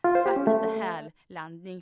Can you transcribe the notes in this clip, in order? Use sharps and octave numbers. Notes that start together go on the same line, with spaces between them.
F4
C5
G4
C#4
A3